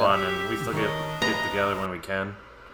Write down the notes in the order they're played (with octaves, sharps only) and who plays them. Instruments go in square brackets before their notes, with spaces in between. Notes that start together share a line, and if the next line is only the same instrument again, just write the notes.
[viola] G4 E5
[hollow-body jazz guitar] D#3 A#4 C#5 [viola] D4 D#5
[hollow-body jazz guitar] B4 [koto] A#5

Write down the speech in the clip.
fun, and we still get get together when we can.